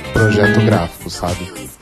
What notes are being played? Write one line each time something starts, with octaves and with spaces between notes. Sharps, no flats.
A2 F#6
G#3
G#6
A2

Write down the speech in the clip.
projeto gráfico, sabe?